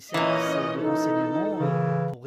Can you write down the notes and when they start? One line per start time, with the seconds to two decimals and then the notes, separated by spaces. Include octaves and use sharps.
0.14 A#2 E3 C#4 D#5
0.80 D#4 A4
1.60 C#3 E3